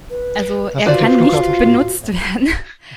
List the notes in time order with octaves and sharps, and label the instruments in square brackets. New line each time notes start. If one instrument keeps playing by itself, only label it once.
[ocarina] B4
[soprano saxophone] F4 [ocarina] F#4 [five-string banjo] B4 C5 D5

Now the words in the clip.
Also, das er kann nicht benutzt ja. werden.